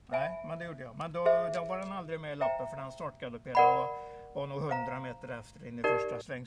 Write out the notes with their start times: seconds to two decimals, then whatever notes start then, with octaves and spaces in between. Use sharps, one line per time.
0.12 C5 E5 G#5 B5
1.26 G#4 C5 E5
2.41 C5 E5 G5 A#5
3.55 A#4 D5 F#5 B5
4.69 C5 F5 A#5
5.84 D#4 G4 A#4 D5